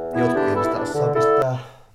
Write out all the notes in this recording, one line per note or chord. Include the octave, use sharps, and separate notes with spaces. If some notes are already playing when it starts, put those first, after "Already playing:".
Already playing: E2
E3 B3 E4
D3 D4 G4
E2 E4 A4
E4
E2 D4
D3
D3 E4 A4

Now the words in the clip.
Jotkut ihmiset osaa pistää